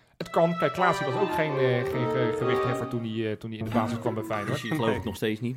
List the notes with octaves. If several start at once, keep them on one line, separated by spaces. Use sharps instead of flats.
E5
G4 D5 G5 B5
D#4 F4 A5
C#4 G4 C5
A#3 D#4 A4
B3 C#4 G4 D#5
A2
A#3
E4
D6
A#6
A#6
A#5
F#2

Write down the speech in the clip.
Het kan. Kijk, Klaasie was ook geen, eh, geen ge- gewichtheffer toen hij, eh, toen hij in de basis kwam bij Feyenoord. Je geloof ik nog steeds niet.